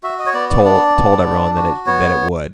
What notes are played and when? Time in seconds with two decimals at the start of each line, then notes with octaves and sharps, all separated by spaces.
0.03 F#4 E5
0.19 D#5
0.26 C#5
0.34 B3 D5
0.50 D5
0.65 D4 D5
0.95 B3
1.26 D4
1.57 F#4
1.86 B3 C#5